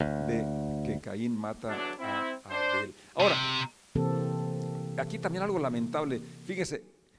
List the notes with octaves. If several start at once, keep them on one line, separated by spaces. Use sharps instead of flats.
D2
E2 B2 D3 F#3 D4
C4 E4
D4 C5
C3
C3 E3 A#3 C4 G4 A4